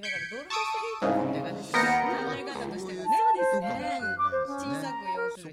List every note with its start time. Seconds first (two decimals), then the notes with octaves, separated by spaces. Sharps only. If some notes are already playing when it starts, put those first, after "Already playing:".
0.03 G6 G#6 B6 C#7 D7
0.50 A5 C#6 D#6 E6 D7 D#7
1.01 C2 G#2 C#3
1.73 D#2 B3 A#4 G6 A#6 C#7
2.55 C#2
3.05 A5
3.36 C5
3.61 F5
3.81 F5
4.01 F#6
4.18 D6
4.31 C5
4.46 C#4
4.83 A#5
5.15 A#4